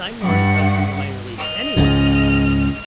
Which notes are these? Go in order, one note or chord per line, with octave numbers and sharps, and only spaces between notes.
G2 F#5
D#5 F6
C#2 G#2